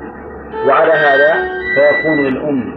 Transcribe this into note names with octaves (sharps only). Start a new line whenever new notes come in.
A4
G6 A#6
F#4
B6